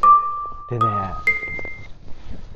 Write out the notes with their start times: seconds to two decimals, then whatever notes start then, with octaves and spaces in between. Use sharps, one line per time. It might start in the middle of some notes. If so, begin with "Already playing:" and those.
0.03 D6
0.81 D#6
1.27 C7